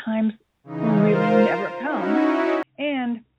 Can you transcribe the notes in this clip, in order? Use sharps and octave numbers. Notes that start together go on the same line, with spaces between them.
C#3 E3 D#4
F4 A#4 C5
C#4 D#4 E4 F#4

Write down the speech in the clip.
times really never come and